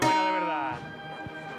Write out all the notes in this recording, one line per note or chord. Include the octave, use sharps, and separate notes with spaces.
D#4